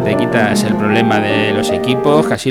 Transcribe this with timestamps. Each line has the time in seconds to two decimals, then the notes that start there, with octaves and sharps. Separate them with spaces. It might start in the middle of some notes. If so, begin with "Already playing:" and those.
Already playing: C3 F3 A#4
0.12 D4
0.32 A#3
0.51 G#3 G#4
0.71 F3
0.90 G4
1.11 D#4
1.30 D4 G4
1.49 A#3
1.69 D#5
1.88 G#4
2.08 A#3